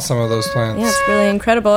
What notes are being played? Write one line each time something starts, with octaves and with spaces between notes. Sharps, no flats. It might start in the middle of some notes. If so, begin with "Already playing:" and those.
C#5
C#5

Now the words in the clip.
Some of those plants. Yeah, it's really incredible.